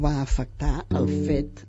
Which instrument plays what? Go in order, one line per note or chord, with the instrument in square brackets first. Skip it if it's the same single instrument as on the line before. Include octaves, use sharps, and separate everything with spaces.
[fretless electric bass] F#2 [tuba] D3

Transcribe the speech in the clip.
va afectar el fet